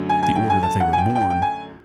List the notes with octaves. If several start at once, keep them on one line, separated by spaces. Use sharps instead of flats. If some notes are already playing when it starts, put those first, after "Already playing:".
Already playing: F#2 D3 F#3 A3
G#5
G#5
G5
G#5
A5
F#5
G#5
G5
G5
G5
G#5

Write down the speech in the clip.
the order that they were born,